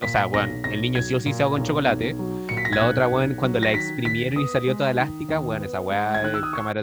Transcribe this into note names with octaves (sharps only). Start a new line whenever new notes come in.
A#2 B6
B1 A#6
B1 A#6
F#3 G#6
A#2
B1
B1
F#3
A#2 C#7
B6
A#6
G#6
B1 F#6
B1
F#3
A#6
D#3 B6
D#2 B6
B3 D#6
G#3
D#3
D#2
B3
G#3
G#6
D#3 F#6
E6
D#6
C#6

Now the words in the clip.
O sea, weón, el niño sí o sí se ahogó con chocolate. La otra, weón, cuando la exprimieron y salió toda elástica, weón, esa weá es cámara